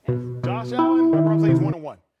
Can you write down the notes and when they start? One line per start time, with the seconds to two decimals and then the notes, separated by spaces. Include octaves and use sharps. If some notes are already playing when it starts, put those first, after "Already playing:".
0.08 B2
0.43 B2
0.79 E4
1.13 D#3
1.49 C3